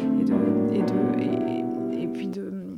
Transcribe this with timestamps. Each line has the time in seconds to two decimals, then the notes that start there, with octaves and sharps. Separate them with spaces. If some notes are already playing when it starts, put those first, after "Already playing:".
Already playing: D3 F3 A3 C4
0.31 A2 F#3 A#3 D4
0.80 A#2 F#3 B3 D4
1.28 B2 G3 B3 E4 G4
1.76 G3 B3 E4